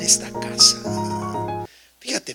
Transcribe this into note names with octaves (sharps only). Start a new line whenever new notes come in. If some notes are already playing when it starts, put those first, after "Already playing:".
Already playing: A#2 G#3
A#2 G#3 A#5
D#6
G#2 F3 G#3
A#5
A#5
C#6
G#2 F3 G#3 A#5
G#5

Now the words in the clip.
esta casa. Fíjate,